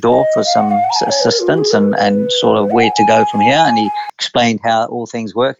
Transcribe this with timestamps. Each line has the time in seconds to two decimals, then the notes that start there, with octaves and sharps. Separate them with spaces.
0.09 D#5
0.46 F5
0.59 F#5
0.71 F5
0.84 F#5
0.90 A#5
0.96 G#5
1.09 C#5
1.21 B4
1.31 A#4
1.40 F4
1.49 F#4
1.58 G#4
1.71 A#4
1.83 B4
1.96 B4
2.71 F#5
2.83 G#5
2.96 G#5
3.83 G#5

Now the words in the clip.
door for some assistance and, and sort of where to go from here. And he explained how all things work.